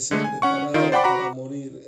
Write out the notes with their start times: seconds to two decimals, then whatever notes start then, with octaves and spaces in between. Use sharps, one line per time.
0.11 D3 G#3 A3
0.24 G#5
0.42 C#4 F#5 C#6
0.74 D#3 D#4 F4
0.92 C5 D5 F#5 G5 B5 D6
1.04 F#4 F#5 A#5 B5 D6